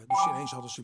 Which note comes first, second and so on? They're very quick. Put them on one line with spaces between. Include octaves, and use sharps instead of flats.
G5 B5 D6 G#5